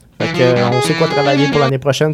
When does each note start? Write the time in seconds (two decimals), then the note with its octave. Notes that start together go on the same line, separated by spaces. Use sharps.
0.21 E3
0.34 F3
0.56 G2
0.72 G#4
0.85 E3
1.11 G#4
1.25 D4
1.37 C#4
1.53 A#3